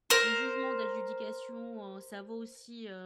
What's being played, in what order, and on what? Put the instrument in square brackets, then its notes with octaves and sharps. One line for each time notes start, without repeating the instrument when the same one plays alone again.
[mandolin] A#4 C5